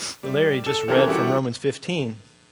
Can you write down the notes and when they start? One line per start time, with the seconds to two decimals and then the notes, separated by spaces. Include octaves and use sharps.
0.23 G3
0.64 A4 E7
0.88 C#3 E3 C4 E4 A4 A#4
1.08 G3 D4 E4 F#4 G4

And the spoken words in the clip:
Larry just read from Romans 15.